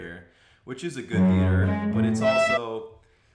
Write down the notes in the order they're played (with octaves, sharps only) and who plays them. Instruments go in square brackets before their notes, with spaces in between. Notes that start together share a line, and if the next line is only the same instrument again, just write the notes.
[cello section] F#2
G#3
A2
E5